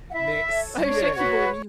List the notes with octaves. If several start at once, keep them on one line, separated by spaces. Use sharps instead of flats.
F#5
E4 E5
A4 C#5
D4 C#5
F#4 B4